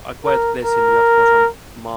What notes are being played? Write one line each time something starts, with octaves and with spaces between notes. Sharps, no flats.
A#4
A#4